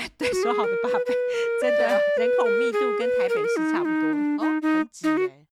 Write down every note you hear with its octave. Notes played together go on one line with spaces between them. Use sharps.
B4
F#4
G#4
A#4
B4
B4
A#4
D5
D5
B4
A#4
G#4
B4
A#4
G#4
A#4
D#4
F4
D#4
D4
D#4
D#4
D#4
F#4